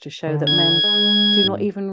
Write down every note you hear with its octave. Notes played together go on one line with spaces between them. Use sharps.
D3
G#6
G#3
G#2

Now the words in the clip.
to show that men do not even